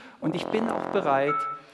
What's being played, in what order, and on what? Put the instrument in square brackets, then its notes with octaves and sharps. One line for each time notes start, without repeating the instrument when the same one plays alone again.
[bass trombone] F1
[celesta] E6 F6 C#7